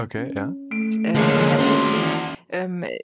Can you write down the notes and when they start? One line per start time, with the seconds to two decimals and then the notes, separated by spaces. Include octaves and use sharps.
0.17 C#4
0.71 A3 D7
1.15 D3 F3 G#3 A#3 C#4
1.59 C#4 F#4 C5
1.93 E3